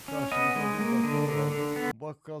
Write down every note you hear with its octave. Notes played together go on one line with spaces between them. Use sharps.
C#4
B3 D#5
G#3
A#3
D3
D3
D3
B3